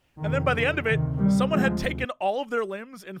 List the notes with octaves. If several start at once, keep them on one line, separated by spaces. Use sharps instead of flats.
F2 C3 D#3
D3
D2 C3 D#3
D#3 G3
D2 C3 F3 G#3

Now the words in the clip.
And then by the end of it, someone had taken all of their limbs and